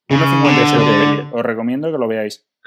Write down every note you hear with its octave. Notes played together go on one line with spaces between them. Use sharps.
C#3
D3
D3